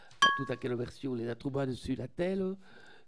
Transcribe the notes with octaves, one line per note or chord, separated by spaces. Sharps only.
C#6 G#6 G7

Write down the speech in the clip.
à quelle version, la troubade sur la sur,